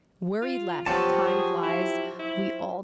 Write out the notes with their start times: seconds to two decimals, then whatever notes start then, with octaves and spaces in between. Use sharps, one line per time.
0.42 F4
0.86 F3 F#3 B3 C4 G4 C#5 A5
1.27 G#4
1.63 E4
2.19 E4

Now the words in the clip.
Worry less. Time flies. We all